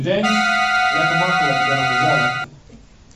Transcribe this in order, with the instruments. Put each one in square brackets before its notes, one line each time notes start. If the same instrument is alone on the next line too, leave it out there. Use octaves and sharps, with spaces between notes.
[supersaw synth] F5 F#5 D#6 F6 B6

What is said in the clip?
denkt, lekker makkelijk, ik ben op mezelf.